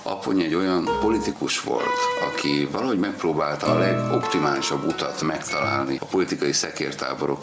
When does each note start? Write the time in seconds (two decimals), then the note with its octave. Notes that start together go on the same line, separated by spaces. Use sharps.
0.87 C2 G#3 A#4
1.76 B4 B5
3.65 B2 G#3 D#4 D5 E5 C6 E6 C#7
4.23 F#4 A4 C6 C#6
4.56 A#4
4.90 F#3
5.49 F3 C#7
5.64 G#2